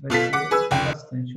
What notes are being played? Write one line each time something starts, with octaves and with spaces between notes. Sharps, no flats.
B2 F4 A4 B6
F#5 D6
G#4 B4 E6
F1 C#2 G5